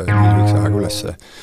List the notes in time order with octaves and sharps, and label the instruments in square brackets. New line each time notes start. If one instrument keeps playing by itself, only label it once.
[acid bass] G#2